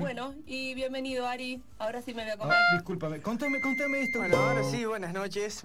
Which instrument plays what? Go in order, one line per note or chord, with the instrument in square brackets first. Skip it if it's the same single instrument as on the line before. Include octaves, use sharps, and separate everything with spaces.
[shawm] F5
[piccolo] C7
[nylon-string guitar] C#3 B4 [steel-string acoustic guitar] C5